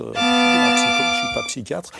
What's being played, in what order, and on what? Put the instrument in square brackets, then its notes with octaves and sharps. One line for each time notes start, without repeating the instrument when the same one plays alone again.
[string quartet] B3 A5 [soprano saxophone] F5 [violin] D6 D7